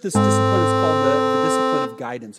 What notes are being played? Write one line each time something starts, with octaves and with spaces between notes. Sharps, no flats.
G#2 C4 A4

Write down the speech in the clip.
this discipline is called the, the discipline of guidance,